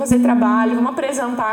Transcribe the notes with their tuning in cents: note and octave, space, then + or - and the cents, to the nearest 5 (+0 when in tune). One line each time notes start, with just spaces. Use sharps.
B3 -20